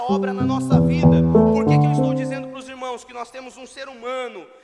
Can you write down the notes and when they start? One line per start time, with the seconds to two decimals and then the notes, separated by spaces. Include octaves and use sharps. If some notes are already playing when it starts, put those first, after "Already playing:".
0.09 G3
0.40 C3
0.72 E2
1.03 E2
1.35 A3
1.67 D3
1.98 C4